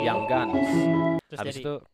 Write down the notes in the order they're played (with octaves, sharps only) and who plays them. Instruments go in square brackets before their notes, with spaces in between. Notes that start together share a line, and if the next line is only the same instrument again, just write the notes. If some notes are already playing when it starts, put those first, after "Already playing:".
Already playing: [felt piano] E4 C#5 [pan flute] A5
[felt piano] C#5
E4
[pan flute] F#5
[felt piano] C#4 [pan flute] E5
[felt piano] E3
E4